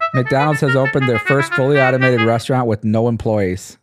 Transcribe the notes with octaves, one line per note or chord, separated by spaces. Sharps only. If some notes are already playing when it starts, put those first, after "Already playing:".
E5
D#5
A4
B4
A4
A#4
A4
G#4
G#4
F#4
E4
F4
G4
F#4
G4
G#4